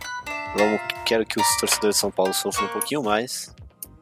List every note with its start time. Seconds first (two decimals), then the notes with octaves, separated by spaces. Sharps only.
0.01 B5 F#6
0.26 D4 E5
0.58 F4 E5 F5 A#5
1.38 D5 A#5 B5
2.25 G4
2.54 A#3 C#6 F#6